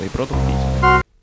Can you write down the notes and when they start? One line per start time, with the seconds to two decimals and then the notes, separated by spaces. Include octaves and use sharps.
0.33 C2
0.83 F#4 C6 F6